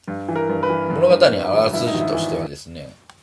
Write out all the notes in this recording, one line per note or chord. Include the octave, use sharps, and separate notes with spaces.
G2
E3
A#4
G2
B4
E3
G2
G2
G2
G#1
G2 E4
D#4
G#1
E4
E3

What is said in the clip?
物語のあらすじとしてはですね、